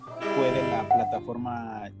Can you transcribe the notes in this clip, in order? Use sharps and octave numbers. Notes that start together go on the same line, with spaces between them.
G3 G#3 E4
F#5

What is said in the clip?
fue de la plataforma